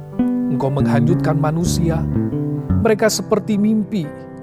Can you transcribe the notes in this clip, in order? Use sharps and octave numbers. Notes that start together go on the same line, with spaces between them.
B3
A#2
C#3
D2
A2
D3
F#2